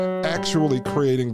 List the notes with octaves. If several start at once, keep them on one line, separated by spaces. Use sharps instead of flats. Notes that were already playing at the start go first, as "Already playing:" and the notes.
Already playing: F#3
G3
G3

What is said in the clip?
actually creating